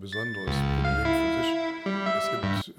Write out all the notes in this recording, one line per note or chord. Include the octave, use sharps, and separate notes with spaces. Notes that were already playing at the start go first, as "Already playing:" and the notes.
A6
C#2
F5
E4
G3
E5
G2